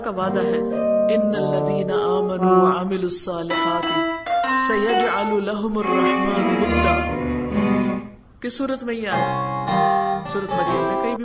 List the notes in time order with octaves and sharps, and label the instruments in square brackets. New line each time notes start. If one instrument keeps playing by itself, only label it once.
[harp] G3 A#3 C4
C5 D5 D#5
[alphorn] D3
G#4
F#3
[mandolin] E4
E4
F5
C4
F#4
A4
[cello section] C4 F#4 G#4 D5
F#3 G3 A#3 B3 E4 G#4
D#2 F4 D5
D2 B2
B2 G3 G#3
[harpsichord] C2 C#4 C6
D#3 G3 F4
D4
C#4 A4
C4 E4 G4